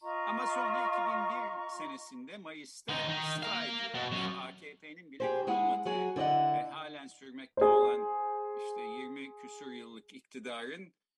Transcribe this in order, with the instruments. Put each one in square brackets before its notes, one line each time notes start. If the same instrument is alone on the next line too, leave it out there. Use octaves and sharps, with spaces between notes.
[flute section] F4 D#5 A#5 C#6
[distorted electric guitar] D3 D#4
D#3 D#4
A#4 F5
B2
F#3 C#4
[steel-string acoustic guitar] G4 G#4 C5
G#3 E4 G#4 F#5
F#3 F#4 G#4
D3 E4 D5 D#5 F#5
[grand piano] G#4 C5